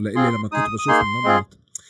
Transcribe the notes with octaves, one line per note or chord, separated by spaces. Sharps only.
C4 F4 G#4 C6
G#3 D#4 G#4 D#6
D#6
A#3 D#4 G#4 C6
G#3 C4 F4 G#4